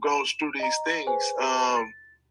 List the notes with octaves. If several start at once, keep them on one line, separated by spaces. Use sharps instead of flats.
E7
D#5 A#5
G#4 B4 C5 G#5
A6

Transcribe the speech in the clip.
goes through these things. Um,